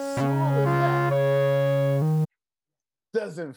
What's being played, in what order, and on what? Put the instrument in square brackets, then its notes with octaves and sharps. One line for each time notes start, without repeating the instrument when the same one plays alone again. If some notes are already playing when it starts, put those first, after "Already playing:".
Already playing: [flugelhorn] C#4
[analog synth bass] B2
C#3
[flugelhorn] F4
C#5
[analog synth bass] D#3